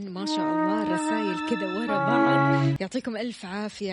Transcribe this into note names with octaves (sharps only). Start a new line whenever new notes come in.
D#4
E6 A6
C#3 C#4 E4 B6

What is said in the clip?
ما شاء الله الرسائل كذا ورا بعض. يعطيكم ألف عافية.